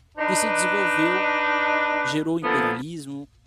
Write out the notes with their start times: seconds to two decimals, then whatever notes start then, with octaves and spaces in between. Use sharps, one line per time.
0.18 D4 D#4 B4
2.43 D3 F3 A#3 B3 E4 A4